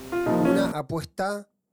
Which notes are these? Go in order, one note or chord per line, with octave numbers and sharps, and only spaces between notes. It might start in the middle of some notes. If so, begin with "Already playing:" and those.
Already playing: C3
F4
C2 A#2 F3 D#4
C#4